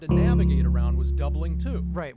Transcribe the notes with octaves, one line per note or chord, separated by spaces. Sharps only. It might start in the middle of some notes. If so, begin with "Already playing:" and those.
C#2 F3